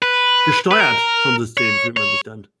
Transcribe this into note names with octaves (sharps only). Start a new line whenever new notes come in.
B4
B4
A#4
C#5
C#5